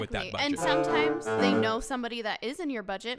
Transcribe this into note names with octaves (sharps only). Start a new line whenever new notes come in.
E3
D3 F3
A#2 D3
A2
G2
A2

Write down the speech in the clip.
with that budget. and sometimes they know somebody that is in your budget.